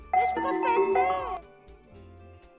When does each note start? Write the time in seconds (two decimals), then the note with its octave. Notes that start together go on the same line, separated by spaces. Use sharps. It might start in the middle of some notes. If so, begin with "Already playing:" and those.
0.13 F#5
0.37 E4
0.51 F#4
0.63 A#5
0.77 G4
0.95 F#5
1.10 C#6